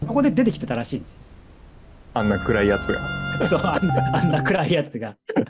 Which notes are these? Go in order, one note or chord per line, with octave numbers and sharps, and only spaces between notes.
D3 F3 G3 A3
F#1 C#2 F5
C3 G5